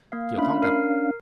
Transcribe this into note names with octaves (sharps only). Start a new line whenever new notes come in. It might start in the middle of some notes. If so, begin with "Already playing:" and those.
A#3 F5
A3 C#4 D4 F4 F5 B5
A#4 C7